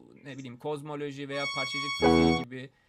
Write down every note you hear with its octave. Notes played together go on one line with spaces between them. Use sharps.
C#6
E2 G#4 B4 F#5